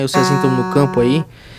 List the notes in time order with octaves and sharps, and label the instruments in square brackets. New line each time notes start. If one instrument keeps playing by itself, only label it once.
[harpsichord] F#3